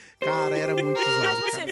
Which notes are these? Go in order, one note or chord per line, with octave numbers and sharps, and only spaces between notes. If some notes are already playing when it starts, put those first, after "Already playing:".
G4 C5
A#4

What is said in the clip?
Cara, era muito zoado. Mas você cara.